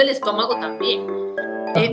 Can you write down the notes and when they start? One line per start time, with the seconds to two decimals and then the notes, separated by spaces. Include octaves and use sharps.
0.21 A2 C6
0.51 A2 A5
0.80 G2 G4
1.08 G4
1.37 A2 D5
1.67 A5